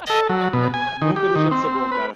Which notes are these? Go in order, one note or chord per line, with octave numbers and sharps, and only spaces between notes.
A4
F#3
B2
G#5
D#3
G4
D#3
C4
C4
B4